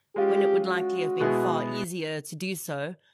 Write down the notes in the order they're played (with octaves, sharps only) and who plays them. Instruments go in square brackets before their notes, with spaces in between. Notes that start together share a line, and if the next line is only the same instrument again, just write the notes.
[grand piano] G#3 C#4 F4 [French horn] G4
[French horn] F#4
[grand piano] B2 G#3 B3 E4 G#4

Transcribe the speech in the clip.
when it would likely have been far easier to do so,